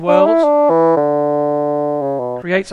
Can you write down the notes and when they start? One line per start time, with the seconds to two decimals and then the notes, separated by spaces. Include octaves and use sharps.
0.08 D4
0.26 E4
0.44 D4
0.70 E3
0.97 D3
2.02 C#3
2.19 B2